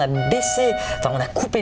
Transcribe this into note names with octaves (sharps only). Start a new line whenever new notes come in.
D#5 F#5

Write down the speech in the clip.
a baissé, enfin on a coupé